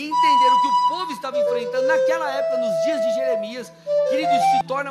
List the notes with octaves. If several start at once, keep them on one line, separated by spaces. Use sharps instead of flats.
B5
D5
B4
B4
C5
F5
E5
D5
C5
F5
G5